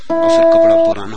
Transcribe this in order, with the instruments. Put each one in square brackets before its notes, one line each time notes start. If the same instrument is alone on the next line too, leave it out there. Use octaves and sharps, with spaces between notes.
[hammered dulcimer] E4